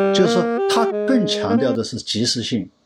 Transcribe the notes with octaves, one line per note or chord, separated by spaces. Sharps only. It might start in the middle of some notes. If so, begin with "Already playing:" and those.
Already playing: G3
A#3
G4
G#3
A#3
C4